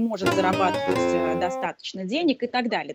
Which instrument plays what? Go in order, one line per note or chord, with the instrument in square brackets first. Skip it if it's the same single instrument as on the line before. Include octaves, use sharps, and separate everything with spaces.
[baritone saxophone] F#2
[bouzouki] F4
[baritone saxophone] G2 [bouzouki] E4
[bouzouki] D#4
C#4
[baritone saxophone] F#2
[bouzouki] B3
[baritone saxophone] F2 [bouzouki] C4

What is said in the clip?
может зарабатывать э, достаточно денег и так далее.